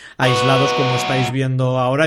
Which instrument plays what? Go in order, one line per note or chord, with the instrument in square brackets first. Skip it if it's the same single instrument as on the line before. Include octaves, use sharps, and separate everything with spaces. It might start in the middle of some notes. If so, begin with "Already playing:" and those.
[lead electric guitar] D#4 F#4 [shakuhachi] B4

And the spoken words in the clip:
aislados como estáis viendo ahora.